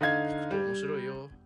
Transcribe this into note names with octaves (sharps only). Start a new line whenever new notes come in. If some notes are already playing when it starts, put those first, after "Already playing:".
D3 D#4 F5 G#6
G3